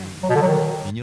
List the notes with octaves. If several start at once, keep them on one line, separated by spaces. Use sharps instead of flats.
F#3
B2
D3
F#3
D#3